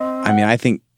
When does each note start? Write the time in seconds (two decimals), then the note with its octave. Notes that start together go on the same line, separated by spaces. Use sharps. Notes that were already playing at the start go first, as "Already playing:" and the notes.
Already playing: C4 D#5
0.29 F#5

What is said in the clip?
I mean, I think